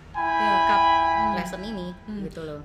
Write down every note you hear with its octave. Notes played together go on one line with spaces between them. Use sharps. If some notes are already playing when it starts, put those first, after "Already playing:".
E4 G5 G#5 B5